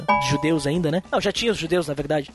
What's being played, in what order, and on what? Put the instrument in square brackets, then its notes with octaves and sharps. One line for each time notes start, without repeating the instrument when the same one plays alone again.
[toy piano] D5 G#5 B5